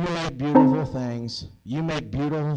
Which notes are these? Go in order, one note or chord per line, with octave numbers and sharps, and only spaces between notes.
C4 D#4 C5 A5 A#5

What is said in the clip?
make beautiful things. You make beautiful